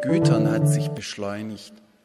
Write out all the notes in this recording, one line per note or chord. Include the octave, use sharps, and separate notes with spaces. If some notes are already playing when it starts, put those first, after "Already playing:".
Already playing: D5
E3 E4
D3
D3 C#5
D3 E5